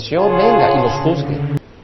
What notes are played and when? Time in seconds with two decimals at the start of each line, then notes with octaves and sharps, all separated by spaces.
0.18 C#3 F4 G#4 C#5 F#5 A5
0.73 D3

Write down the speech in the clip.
Señor venga y los juzgue.